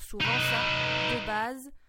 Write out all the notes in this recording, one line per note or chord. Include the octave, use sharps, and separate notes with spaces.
D#4 B4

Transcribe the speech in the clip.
souvent ça, de base.